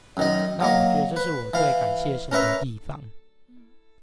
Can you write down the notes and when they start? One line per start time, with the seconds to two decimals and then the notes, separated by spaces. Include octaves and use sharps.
0.17 F#2 D#3 D#5
0.60 F#3 A#3 D#5
1.16 B4
1.54 E3 F5
2.32 C#4 A#4 B4 E5 A#5